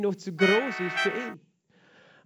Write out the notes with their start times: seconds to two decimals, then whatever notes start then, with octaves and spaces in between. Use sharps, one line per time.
0.40 A3 D#4 F#4 D#5 F#5
0.96 E5 G5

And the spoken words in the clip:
noch zu groß ist für ihn.